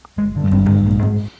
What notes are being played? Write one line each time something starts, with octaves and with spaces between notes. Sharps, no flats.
G1 G#3
G2 D3
G1 C4
G2 D3 C4
A#1 A#3
G#2 C4